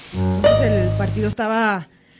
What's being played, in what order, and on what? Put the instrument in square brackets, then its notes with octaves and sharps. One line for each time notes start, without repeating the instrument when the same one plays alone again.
[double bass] F#2
[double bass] G#1 [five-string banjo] D5 D#5